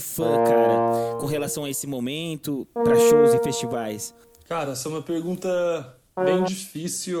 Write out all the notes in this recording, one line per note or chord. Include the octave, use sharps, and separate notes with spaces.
A#2
A#3
F#3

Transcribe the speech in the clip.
fã, cara, com relação a esse momento, para shows e festivais? Cara, essa é uma pergunta bem difícil.